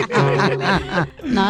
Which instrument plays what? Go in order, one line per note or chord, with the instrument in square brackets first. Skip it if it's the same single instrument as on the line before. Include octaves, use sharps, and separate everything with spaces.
[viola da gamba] C#3 [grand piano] F#4
[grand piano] G4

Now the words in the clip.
No,